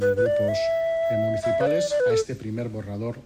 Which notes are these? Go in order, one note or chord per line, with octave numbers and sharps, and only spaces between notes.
B4
B4
D5
E5
E5
B4
D5
D5
B4
A4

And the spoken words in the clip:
de grupos eh, municipales a este primer borrador.